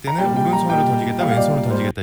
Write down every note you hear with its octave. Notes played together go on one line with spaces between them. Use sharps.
A#5
A#2 G3 G5
G5
A#5
A#2 G3 G5
A#2 G3 F5
F5
D5
A#2 G3 C5